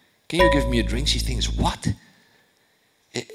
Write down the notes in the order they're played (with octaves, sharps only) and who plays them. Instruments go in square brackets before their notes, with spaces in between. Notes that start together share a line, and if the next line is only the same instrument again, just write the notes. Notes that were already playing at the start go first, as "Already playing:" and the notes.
[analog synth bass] A1 [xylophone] C#5 B5 A#6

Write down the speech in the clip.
Can you give me a drink? She thinks, what?